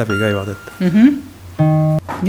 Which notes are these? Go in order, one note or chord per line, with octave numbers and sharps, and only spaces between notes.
F6
D#3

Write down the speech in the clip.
läbi käivad, et mm. -hmm.